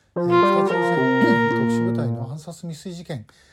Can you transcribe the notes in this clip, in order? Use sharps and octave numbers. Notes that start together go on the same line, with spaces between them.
F3
F4
G3
F3 A#4
C3
A#2
A#2